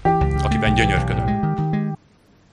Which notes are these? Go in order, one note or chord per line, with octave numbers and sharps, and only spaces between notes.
E3 G4
C#2
C#3
A3
B1
E3
B1
A2
G#3
D#3
D#3
G#3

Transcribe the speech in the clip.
akiben gyönyörködöm.